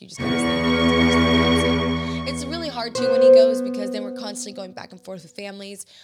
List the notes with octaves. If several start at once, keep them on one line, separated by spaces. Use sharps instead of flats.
E2 C#6
B3 C5